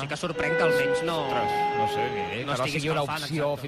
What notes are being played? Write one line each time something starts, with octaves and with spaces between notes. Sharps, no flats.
B4
G#4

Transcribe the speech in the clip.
sí que sorprèn que almenys no... Ostres, no sé, ni, No que no sigui una opció exacte.